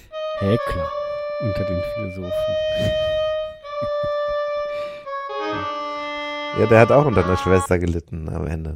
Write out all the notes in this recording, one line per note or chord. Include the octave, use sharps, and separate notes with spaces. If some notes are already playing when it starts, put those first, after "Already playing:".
D#5
D5
C#5
C#5
D5
D#5
D5
C#5
G#4
D#4
D4
D4
G#3 C#4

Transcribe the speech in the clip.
Häkler unter den Philosophen. Ja, der hat auch unter einer Schwester gelitten am Ende.